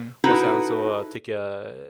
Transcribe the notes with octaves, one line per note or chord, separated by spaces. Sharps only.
D#4 E4 F#4 A4 B4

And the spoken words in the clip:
Och sen så tycker jag